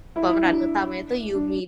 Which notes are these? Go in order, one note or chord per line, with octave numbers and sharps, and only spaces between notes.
E4
E4
D4
D4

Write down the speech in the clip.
pemeran utama itu Yumi.